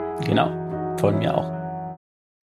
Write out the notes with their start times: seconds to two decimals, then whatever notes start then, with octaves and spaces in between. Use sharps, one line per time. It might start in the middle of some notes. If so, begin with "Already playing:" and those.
Already playing: F#2 E4 G#4
0.18 E3
0.31 D#4 F#4
0.45 F#2
0.71 F#2 D#4 F#4
0.98 E3
1.12 C#4 E4
1.26 F#2
1.53 F#3